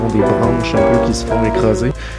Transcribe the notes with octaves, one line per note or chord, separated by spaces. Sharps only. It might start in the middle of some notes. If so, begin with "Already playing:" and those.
Already playing: B2
G3 B3 E4
E3
A#3 C#4 G4 C#5
A#2
A#3 E4 A#4
F#3